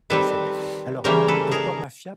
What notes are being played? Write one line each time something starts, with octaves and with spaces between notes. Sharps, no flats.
D#3 G3 C4 A4 B4
C#3 E3 G3 A#3 C#4 A#4 C5
A4 B4
G#4 A#4